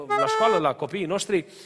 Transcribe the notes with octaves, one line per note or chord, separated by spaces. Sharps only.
G#4
E5
A4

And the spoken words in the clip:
la școală, la copiii noștri,